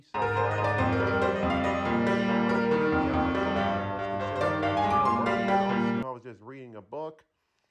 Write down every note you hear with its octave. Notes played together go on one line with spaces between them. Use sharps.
G#2
A#4
G#2 C5
D#5
G#2
D5
F2 C5
A#4
G3
A#4
G3 C5
D#5
F2
F5
G3 D#5
A#2
G3
A#2
G3 A#4
D#3
F2
F2
G3
G2
G2
G2
G2 C5
C5
D#3 D5
G2 F5
G#5
G#3
D6
A#2 C6
G3 F5
G3 G5
A#2